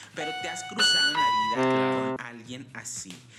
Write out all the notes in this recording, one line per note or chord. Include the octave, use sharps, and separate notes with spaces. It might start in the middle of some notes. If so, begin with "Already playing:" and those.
F#5
F#6
B5
C3